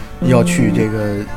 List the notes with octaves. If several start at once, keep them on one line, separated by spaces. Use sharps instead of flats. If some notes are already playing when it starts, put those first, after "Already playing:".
F3
D4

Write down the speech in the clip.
要去这个